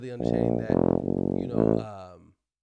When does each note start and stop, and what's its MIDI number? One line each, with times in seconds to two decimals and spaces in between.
0.19 0.59 34
0.68 0.95 29
1.03 1.44 30
1.53 1.75 33